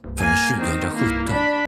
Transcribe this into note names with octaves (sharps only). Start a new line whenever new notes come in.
A#3 G#5
D#3 C4
A#3 E4
D4 B5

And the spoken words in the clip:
förrän 2017